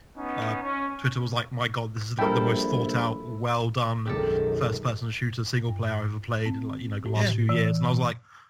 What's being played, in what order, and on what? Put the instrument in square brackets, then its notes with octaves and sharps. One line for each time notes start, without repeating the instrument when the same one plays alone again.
[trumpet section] B3 C#4 D#4
C#4
[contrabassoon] A#1 [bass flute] G3 [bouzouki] E4 A4 [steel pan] A#4 G5
[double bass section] B1 F#2 D#3 [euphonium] G#3 [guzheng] G4 A4
[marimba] G2
C4
A2
E3